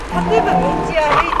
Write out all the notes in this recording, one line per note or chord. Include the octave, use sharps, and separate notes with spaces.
F2 A5
A#5
D#3 F5 A5
F#5 A#5
F2
A5 C6
D#3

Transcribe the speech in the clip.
例えば道歩いてて